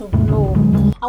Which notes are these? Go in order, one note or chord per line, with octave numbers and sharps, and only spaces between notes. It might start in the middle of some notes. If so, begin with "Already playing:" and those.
D#2 G#2 C3 A3
A1 D2 C#3
G#1 C#2
A2 D3 F#3 G#3
D#2 C#3 G3 G#3